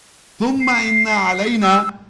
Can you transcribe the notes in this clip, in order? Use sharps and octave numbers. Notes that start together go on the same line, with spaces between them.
C7
E6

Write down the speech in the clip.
تم علینا